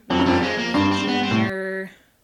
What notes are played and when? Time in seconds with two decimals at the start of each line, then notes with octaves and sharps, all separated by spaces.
0.10 F2 F#3
0.20 F#2
0.26 F2 G3
0.43 G#3
0.58 A#3
0.74 G2 C4
0.91 C4
1.08 B3
1.23 C4
1.31 A2